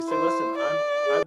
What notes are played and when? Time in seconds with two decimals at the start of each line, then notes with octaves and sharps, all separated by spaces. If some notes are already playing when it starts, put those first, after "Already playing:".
Already playing: E4
0.09 C5
0.58 D5
1.06 G#4